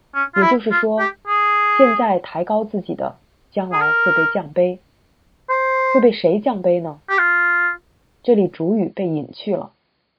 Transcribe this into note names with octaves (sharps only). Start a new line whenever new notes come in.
C#4
F4
E4
F4
G4
G#4
G#4
A#4
C5
G4
F4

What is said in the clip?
也就是说，现在抬高自己的，将来会被降卑。会被谁降卑呢？这里主语被隐去了，